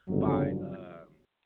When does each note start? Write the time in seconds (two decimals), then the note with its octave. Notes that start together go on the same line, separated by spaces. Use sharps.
0.08 G1 F2 C#3 F#3